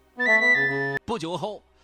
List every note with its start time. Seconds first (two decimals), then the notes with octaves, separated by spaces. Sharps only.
0.17 B3 A6
0.26 A3 B6
0.40 B3 B6
0.55 C#3 A6
0.69 C#3